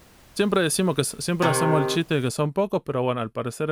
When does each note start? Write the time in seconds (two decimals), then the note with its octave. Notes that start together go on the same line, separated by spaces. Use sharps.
1.42 C3 D#3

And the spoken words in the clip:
Siempre decimos que siempre hacemos el chiste de que son pocos, pero bueno, al parecer